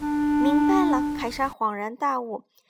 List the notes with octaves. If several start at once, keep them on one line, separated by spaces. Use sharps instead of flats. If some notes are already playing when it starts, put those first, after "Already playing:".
D4